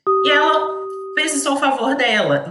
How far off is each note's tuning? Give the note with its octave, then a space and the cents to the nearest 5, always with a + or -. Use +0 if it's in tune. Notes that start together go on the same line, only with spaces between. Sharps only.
G4 -25 D#6 +0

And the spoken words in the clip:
E ela fez isso ao favor dela.